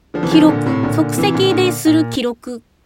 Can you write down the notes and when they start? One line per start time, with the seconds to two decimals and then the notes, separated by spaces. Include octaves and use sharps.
0.14 D3 F3
0.23 C3 E3
0.32 D3 F3
0.40 C3 E3
0.48 A#2 D3
0.66 A2 C3
0.83 A#2 D3
1.17 C3 E3
1.34 A#2 D3
1.51 A#2 D3
1.86 A#2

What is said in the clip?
記録、即席でする記録